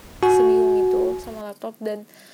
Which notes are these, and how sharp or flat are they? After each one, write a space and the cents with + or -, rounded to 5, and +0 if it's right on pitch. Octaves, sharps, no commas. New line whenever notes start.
F#4 +0 G#5 +35